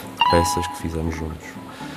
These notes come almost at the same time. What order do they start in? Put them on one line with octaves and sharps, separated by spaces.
A#5 B5 G#5